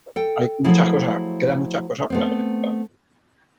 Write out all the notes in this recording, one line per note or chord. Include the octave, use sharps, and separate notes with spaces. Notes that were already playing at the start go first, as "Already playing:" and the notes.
A4 G5
F3 F#3 A3 E4 G#4
A3 B3 C4